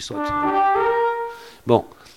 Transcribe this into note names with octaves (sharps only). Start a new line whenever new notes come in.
D4
G4
A#4